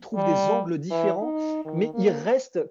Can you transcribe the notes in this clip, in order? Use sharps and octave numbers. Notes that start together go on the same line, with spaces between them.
G3
E3
D#4
D#3
A#3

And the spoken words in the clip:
trouve des angles différents, mais il reste,